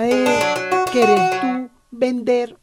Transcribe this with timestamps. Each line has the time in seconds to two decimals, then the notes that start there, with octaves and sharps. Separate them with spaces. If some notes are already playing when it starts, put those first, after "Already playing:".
0.11 G#3
0.26 D4
0.41 F#3
0.56 F#3
0.72 F#4
0.87 F#4
1.02 F#4
1.17 F#4
1.32 F#3